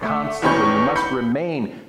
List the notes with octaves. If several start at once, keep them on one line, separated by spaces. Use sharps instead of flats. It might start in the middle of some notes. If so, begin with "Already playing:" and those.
A3
E2 D#3 C#4 B5 C#6 G6
B5 G6 C#7